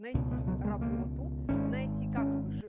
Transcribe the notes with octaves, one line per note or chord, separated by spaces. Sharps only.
C#2 B2 C#4
B3
F#3
G#3
A#3
G#1 G#2 C#4
C#4